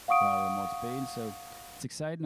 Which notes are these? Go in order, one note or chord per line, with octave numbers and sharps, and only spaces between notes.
F5 F#5 C#6 D#6 D7